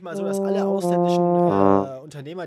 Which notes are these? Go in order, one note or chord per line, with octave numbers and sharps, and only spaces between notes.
G3
F3
G2